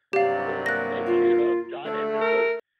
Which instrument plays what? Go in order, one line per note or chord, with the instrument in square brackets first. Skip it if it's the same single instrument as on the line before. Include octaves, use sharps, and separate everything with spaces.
[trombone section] G2 C3 F#3 [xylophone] G4 F5 [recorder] D5
[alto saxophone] A#3 [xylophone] F#6 A#6
[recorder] F4
[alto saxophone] D3 [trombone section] A3 [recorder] A4
[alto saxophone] A#4